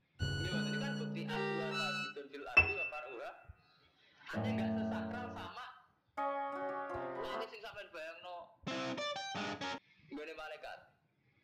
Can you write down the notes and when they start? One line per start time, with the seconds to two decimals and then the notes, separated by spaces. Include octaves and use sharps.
0.20 E1 G2 C#3 F#6
0.52 D3 G#3
1.28 G4 A#4
1.73 E6 F#6
2.57 E7
4.33 F#2 A2 A3 D5 D#5
6.17 C#4 D#5 G#5 C#6
6.52 C#4 F#4
6.69 G4
6.89 C3 F3
7.15 B5
7.30 A3 B3 C5 B5
8.68 C4 E4
8.98 D5
9.16 G5
9.35 G2 G#3
9.61 C#4 A#4